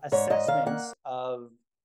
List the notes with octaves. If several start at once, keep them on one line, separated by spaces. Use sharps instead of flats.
G#2 C#5
G#2 D#5
D#3 F5
A#3 F#5